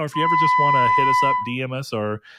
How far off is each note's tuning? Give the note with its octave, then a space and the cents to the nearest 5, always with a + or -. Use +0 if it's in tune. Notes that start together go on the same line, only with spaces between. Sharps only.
B5 +20